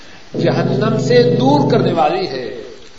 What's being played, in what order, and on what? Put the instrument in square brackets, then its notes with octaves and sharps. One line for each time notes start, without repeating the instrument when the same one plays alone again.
[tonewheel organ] C3 D#3 F3 G#3 A3 B3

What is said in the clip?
جہنم سے دور کرنے والی ہے